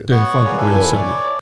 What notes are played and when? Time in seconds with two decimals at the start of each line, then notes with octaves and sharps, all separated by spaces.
0.11 B3 F#4 C#5 F#5 C#6
0.45 G#4 A#4 B4 C#5 D5 F5
0.58 E4 A4 B4 G#5
0.93 C#5 D5 D6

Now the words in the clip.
对，funk 我也有涉猎。